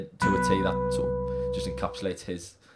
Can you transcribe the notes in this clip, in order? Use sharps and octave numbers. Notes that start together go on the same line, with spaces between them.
C2 F#3 B3 B4